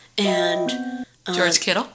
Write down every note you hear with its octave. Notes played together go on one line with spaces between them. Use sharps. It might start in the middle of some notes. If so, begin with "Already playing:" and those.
F#4 D#5 E5 G5 B5
B3 C4 G6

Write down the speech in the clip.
and uh, George Kittle.